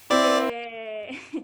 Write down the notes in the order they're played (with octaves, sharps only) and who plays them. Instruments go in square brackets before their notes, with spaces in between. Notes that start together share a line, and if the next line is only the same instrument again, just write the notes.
[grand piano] C4 E4 [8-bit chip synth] D5